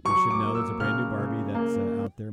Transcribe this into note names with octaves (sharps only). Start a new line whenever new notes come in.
F#3 C#6
D6
A#3
E6
C#3 F6
C#3
A#3